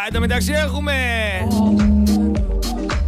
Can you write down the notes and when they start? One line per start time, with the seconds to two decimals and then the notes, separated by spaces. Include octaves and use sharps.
0.11 D#2 F#3
1.45 G#3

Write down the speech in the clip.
Εν τω μεταξύ έχουμε